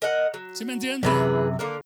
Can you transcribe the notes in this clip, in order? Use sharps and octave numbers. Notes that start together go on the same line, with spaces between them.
A#4 D#5 F#5
F#3
F#2 C3 E3 G#4 B4 B5
D3 A#3 A#4